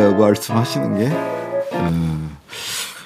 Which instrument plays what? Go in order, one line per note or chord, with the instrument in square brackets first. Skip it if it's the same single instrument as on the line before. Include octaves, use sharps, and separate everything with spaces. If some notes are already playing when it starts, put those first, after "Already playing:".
Already playing: [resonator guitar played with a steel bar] G#3 C#4 F4 A4
[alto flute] E5
[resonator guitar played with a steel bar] C3 E3 G#3 [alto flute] F5
[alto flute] E5
D#5
[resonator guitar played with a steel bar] A#2 F3 G#3 C#4 E4 [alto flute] C5
[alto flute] B4
C#5
C#5
[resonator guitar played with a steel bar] A#3 D4 F4 [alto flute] C5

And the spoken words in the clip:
말씀하시는 게 어,